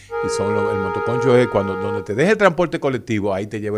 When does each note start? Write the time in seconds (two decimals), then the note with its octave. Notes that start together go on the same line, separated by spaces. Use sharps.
0.11 G#4 A#4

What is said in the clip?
Y son el motoconcho es cuando donde te deja el transporte colectivo, ahí te lleva